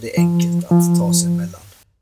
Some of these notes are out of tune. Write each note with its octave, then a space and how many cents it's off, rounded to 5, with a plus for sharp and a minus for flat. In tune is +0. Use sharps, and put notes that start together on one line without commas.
F3 -25
F3 -20